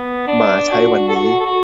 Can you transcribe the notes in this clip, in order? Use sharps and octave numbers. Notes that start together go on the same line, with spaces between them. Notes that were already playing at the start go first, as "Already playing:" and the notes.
Already playing: B3
D4
F#4
A4
F#4
A4
F#4